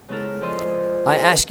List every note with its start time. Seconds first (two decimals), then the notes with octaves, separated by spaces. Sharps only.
0.09 C#3 G#3 B3 E4 A4 A#4
0.41 F3 G#3 D5 D#5 C6 E6
1.07 E4 G#4 G#5 A#5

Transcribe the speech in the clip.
I ask